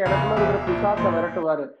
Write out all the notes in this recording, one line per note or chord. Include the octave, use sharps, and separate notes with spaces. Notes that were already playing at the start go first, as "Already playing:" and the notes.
F1 E2 C#3 F5
E1 E2 C3 E5
C2 A#2 F3
A#1 G#2 E3 C5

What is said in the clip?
எனக்குள்ள இருக்கிற பிசாச விரட்டுவாரு?